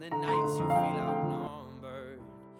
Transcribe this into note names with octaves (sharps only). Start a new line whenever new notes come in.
D3 A#5
A3 A#5
C6
D3
F2
F5
F2 G5
A3
D3 G5
F3